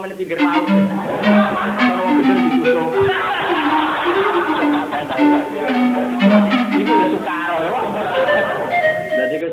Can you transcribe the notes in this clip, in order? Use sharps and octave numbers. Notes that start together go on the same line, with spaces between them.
D4
D#4
G3
G#3
B3
D4
C4
B3
C4
B4
G4
F4
D#4
D4
D#4
F4
G4
G#4
F4
D#4
D4
D4
C4
B3
G3
G#3
C4
B3
D4
D#4
C5
D5
F5
D#5
D#5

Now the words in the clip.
menit pinggir laut ya. Kalau mau gedeng dicucuk. Iku ya sukaro ya. Jadi ke